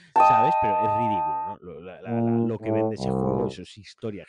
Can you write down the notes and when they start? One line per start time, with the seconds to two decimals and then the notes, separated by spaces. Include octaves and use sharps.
0.16 D#5 G5 A5
2.07 A#2
2.62 A2
2.98 C2